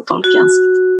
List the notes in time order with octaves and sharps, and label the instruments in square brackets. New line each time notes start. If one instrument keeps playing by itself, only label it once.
[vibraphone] F#4